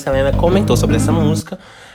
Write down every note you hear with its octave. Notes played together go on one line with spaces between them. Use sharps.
G1
G1
F3
G#2 D#3 G3
G#1
G#2 D4
C4
G#2 B3
G#3